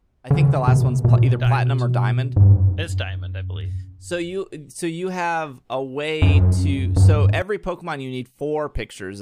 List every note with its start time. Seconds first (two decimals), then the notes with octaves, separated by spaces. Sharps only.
0.31 D3
0.39 C#3
0.49 C3
0.57 C#3
0.68 C3
1.05 B2
1.13 A#2
1.22 B2
2.36 G#2
2.44 G2
2.53 F#2
6.22 F#2
6.96 G2
7.10 G#2